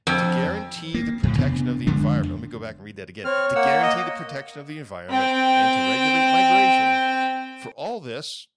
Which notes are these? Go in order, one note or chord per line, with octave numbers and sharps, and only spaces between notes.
F2
A#3
F2 A2
C3 B3 C4 D4
F2 D3 G#3 D4
C4 C#5 F6
A#3 F#5 E6
A#3 D#5
C4 G5